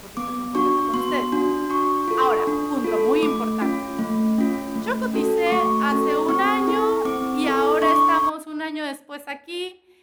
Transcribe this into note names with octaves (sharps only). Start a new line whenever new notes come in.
B3 D6
D4 F#4 C#6
B3 C6
D4 F#4
D4 C#6
F4 A4
D4
F4 A4
A3 D6
C#4 F4
A3
C#4 F4
A3
C#4 F#4 A4
D6
A3 C#6
C#4 F#4 A4
C4 C#6
E4 A4
C4 D6
E4 A4
D4 C#6
D6
C#6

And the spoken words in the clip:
cotización completa con ustedes. Ahora, punto muy importante. Yo coticé hace un año y ahora estamos un año después aquí.